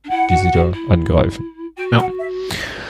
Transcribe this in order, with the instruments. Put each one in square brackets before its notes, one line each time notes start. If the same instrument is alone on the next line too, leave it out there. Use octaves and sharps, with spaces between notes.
[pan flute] D4
[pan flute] E4 [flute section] F#5
[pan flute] F#4
F#4
E4
[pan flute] F#4 [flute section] G5
[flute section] F#5
E5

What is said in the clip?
die sie da angreifen. Ja.